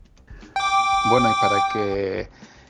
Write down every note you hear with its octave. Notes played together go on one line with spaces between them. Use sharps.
G5 D6